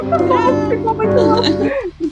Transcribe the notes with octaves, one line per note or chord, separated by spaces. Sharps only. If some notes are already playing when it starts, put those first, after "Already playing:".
Already playing: G2 D3 G3 C4
F#4
D#4 F4
G2 D3 G3
G2 D3 G3 F#4 G#4